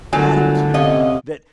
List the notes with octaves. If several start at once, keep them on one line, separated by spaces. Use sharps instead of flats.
G1 A2 D3 F#3 A#4 G#5
C3 C#4 D#5 F5